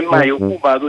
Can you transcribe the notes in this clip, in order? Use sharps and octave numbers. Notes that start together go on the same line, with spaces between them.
C#3
G2